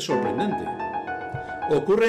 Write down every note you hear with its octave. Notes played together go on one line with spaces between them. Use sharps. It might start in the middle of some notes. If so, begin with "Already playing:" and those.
B2 G#3 B3 A5
G#5
G#5
G#5
G#5
A5
G#5
F#5
F#5
F#5
F#5
G#5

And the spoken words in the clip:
sorprendente. Ocurre